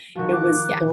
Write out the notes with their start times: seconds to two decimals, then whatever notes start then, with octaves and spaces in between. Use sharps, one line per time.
0.16 D#3 F3 F#4
0.32 D6 F#6